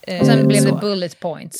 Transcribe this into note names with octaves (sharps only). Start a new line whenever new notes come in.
D3 A3 C4 G4 C5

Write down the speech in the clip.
eh, och sen blev så. det bullet points.